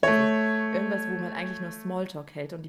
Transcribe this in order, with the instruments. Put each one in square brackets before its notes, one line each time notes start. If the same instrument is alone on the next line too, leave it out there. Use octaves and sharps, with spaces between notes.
[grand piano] A3 C#5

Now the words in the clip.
weiß nicht, irgendwas, wo man eigentlich nur Smalltalk hält und die